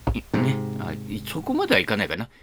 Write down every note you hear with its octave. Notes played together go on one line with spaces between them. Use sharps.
G#2 C3